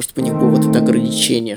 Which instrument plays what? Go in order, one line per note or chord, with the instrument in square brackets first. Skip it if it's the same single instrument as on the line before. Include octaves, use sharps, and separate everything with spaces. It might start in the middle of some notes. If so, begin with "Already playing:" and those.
[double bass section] D#3 A3 C4